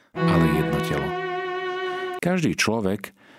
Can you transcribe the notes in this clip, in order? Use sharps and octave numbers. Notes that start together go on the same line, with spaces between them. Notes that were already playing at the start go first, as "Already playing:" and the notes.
E3 F#4
F#4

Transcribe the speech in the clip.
ale jedno telo. Každý človek